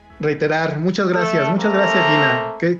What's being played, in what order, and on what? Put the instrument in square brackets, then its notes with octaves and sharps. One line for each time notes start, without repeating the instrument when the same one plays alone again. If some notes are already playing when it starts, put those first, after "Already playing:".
[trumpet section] A3 A4
A3 A#3 C4 A#5